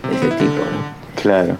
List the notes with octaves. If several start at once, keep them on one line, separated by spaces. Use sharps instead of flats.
C3
C4
B3
E4
D3